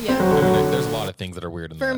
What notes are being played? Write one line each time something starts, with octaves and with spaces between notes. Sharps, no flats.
C4
F#3
D3
F#3
D3